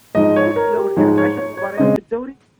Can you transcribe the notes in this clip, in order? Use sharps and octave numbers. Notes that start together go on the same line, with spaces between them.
G#2 F3 G#3 D#5
C#5
A#4
G4
G#2 F3 G#3 C#5
C#5
C#5
C#5
C#3 G#3 C4 D#5